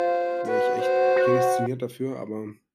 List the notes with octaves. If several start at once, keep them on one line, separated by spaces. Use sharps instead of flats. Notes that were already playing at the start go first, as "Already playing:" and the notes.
Already playing: F4 C5
F#4 B4
C5
F#4